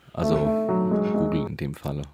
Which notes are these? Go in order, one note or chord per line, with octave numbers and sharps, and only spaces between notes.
A3
A3
F#3
G#3
G#3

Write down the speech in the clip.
Also Google in dem Falle.